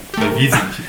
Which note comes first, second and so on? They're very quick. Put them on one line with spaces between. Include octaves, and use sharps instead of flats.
G4 A3 A#4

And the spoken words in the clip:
Weil wir sie nicht